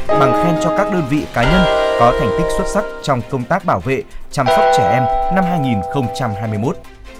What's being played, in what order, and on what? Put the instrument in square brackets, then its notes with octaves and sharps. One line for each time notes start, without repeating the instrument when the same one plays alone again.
[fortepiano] D#4 G#4 D#5
[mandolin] D4 E4 G4 [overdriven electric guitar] A#4 [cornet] C5 [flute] D#5
[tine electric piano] B4 E5 G5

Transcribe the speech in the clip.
bằng khen cho các đơn vị cá nhân có thành tích xuất sắc trong công tác bảo vệ, chăm sóc trẻ em năm 2021.